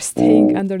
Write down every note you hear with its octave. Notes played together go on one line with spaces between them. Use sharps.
B1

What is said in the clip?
staying under